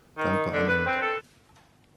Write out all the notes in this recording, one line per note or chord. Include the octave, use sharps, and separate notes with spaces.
D#3
D3
B4
C4
A4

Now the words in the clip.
dankbar annimmt.